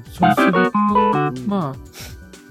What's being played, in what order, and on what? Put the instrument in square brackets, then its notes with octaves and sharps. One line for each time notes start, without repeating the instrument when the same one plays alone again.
[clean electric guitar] C2 G#2 G#3 D#4 F5 F#5
C4 C#4 D#4 E4 G4 D5
B3 F#4 A#4 C#5
G#3
A4 B4
D3 F#4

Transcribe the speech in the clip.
そうすると、うん、ま